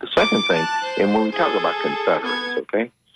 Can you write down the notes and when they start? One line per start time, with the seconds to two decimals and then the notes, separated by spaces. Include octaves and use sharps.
0.17 D6
0.52 A5 F#6
0.83 C5
1.32 G#4 A4
2.23 B3 G#6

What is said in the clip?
The second thing, and when we talk about Confederates, okay,